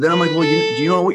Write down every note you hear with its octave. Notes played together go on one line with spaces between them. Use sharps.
B4
A4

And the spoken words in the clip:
then i'm like well you do you know what